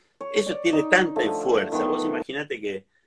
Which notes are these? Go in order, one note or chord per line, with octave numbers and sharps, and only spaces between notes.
C#5
D5
D#4
D3 F3 A3
D#3 F3 B3 C6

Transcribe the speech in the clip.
Eso tiene tanta fuerza. Vos imaginate que,